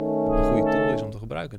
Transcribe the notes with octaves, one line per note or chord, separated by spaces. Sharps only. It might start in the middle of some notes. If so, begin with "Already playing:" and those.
Already playing: D#3 A3 C#4
G#4
A4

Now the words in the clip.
een goede tool is om te gebruiken.